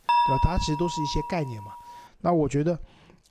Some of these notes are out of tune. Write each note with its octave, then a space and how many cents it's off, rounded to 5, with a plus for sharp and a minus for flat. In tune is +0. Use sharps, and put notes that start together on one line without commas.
A#5 +45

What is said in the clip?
对吧？它其实都是一些概念嘛。那我觉得